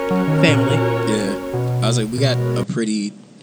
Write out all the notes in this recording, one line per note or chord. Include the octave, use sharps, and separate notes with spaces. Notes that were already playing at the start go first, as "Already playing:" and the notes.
Already playing: C#4 F#4 A#4 C#5
F#3
D#3
A#2
A#2
B2
B2 G#3 B3 F#4 A#4 C#5